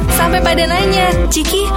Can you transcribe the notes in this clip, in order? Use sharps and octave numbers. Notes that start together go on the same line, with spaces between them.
E2 F3 F#4
F3 G3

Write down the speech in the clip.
Sampai pada nanya, Ciki,